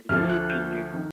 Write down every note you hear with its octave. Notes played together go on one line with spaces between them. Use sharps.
D2 D3 F3 F6
F#6
G6
D#3